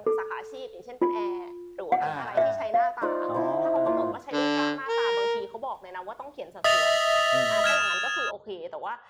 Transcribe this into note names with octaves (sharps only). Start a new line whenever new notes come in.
A4
F4
F#5
E5
F5
D#4 F4 C5 D5
D#4 E4 C5
A#3 F4
D3
A#4
D#5 E5 D#6 A6 F7
F6 G#6 E7